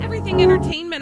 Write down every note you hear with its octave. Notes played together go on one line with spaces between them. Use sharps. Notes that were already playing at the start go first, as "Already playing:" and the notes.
Already playing: F#1 F#2 C#3 G3
D2 C#3 F#3 F#4